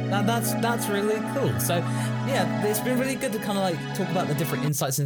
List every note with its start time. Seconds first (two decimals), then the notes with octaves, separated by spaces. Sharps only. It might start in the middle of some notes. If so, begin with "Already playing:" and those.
Already playing: B2 A3 C#4 D#5 F#5
0.35 E5 G#5
0.74 F#5 A5
1.94 G#5 B5
2.73 C#3 G#3 B3
3.52 F#5 A5
3.92 E5 G#5
4.32 A5 C#6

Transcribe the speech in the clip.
That, that's that's really cool. So yeah, it's been really good to kind of like talk about the different insights in